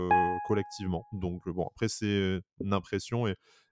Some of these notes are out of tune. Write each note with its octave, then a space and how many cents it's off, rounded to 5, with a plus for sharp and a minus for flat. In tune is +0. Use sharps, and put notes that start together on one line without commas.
G#5 +0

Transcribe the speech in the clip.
collectivement. Donc bon après c'est une impression et,